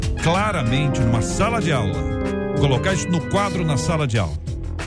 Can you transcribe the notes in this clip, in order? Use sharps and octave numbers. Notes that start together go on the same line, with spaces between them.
G#5
G2 G5
F5
C4 D#5
G4
F4
F3 D#4
F4
G2
G#4
D3
C4
G3
D3
C5
G#2 B4
B3
D#3